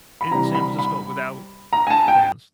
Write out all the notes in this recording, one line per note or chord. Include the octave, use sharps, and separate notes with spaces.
B5
C3 E3 G3 A#5
B5
B5
A#5
G#5
A5
G5